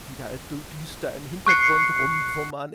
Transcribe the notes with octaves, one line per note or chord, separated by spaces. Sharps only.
C#6 F#6 C7 C#7